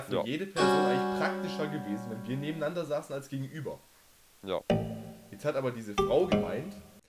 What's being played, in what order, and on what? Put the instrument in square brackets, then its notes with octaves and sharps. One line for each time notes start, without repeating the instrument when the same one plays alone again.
[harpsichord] G3 C#4 F#4 C5
A1
G4
G#2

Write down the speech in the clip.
für Ja. jede Person eigentlich praktischer gewesen, wenn wir nebeneinander saßen als gegenüber. Ja. Jetzt hat aber diese Frau gemeint,